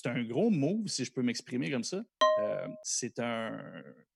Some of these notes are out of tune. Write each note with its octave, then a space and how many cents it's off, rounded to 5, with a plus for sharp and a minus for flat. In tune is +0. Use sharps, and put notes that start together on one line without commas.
D#5 +0 C6 +0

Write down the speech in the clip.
gros move, si je peux m'exprimer comme ça. Euh, c'est un,